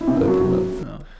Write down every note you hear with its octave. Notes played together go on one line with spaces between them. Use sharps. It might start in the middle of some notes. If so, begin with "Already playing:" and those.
E4
C3
C#3
A#3
F#3